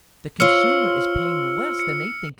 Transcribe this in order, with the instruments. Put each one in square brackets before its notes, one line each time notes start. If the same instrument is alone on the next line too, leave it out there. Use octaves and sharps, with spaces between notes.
[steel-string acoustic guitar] F4 C5 C#5 [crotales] E6 F6 C#7
[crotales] C#7